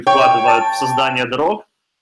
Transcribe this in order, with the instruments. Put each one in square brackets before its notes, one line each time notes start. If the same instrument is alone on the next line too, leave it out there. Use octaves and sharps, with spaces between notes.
[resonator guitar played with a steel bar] C#5 [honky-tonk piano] G5
[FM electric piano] A5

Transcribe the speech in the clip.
вкладывают в создание дорог,